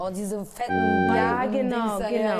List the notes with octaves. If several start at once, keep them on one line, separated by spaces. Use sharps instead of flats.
F#2 G5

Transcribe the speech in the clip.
Oh, diese fetten Ja, Balken, genau, Dings genau.